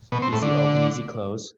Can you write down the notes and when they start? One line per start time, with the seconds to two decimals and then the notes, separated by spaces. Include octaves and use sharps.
0.12 B2
0.22 C4
0.32 A2
0.42 D3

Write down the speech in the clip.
easy open, easy close.